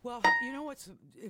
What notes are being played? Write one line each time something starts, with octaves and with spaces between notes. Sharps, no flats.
A#5